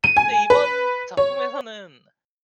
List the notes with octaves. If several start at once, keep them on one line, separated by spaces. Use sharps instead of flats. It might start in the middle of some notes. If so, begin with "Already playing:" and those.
D#7
G#5
B4
C#5